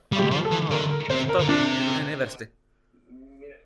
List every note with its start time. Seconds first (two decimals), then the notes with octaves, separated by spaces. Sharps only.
0.12 G3
0.19 G4
0.31 F3
0.45 A4
0.51 E3
0.71 D3 A#4
0.90 A#4
1.09 C3 C5
1.29 A#4
1.40 D3
1.49 C3 D4